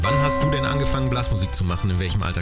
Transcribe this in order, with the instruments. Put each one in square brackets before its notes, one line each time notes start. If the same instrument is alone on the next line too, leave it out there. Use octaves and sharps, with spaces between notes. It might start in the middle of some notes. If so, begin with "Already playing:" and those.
[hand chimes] C4 C#5 C6 B6